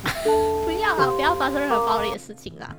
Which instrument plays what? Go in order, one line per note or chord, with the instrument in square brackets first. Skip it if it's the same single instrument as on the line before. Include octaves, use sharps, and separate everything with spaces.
[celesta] D4 A4 E5 A5
G4 C5 F5 C6
A#4 F5 A#5 D6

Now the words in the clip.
不要啊！不要发生任何暴力的事情啦。